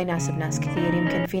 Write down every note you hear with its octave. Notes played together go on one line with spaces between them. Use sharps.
C#3
D#2
D4
E3 D#4
G#3 C#4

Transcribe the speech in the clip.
يناسب ناس كثير. يمكن في